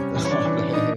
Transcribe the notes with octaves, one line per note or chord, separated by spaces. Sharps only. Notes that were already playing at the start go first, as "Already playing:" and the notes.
Already playing: C3 G3 C#4 C#5
E3
C#5
D4 D5
E3
D4 D#4 D#5